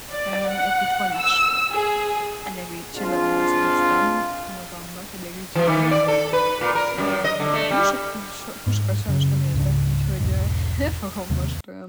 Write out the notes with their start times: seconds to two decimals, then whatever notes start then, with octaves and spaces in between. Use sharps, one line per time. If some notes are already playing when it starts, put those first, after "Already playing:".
0.12 D5
0.49 F#5
1.18 E6
1.72 G#4
2.95 G#3 C4 D4 F4
5.56 E3
5.67 D#3
5.91 D5
6.08 A4
6.33 B4
6.61 A#2
6.75 A#4
6.98 F#2
7.24 D#5
7.40 D3
7.54 A3
7.71 G3
8.67 G#2
9.07 F#2 C#3
9.54 C#2 G#2 C#3 D4
10.21 E1 B1 G#2
11.30 D#2 C3